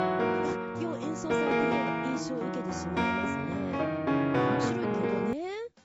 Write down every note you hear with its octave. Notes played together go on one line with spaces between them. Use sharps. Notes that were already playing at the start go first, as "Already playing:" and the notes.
Already playing: G#2 E3 F#3 E4 F#4
G#2 A#3 A#4
F#3
A#2
F#3
E3 A#3 A#4
G#4
A#3 A#4
E3
A#3 A#4
E3
D#3
F#3
E2
F#2 A#3 A#4
C#3
F#2
C#4
D#3 E3 D#4
C#3 E3 C#4
G#2 B2 B3
A#2 A#3
G#3
F#3
A#3
F#3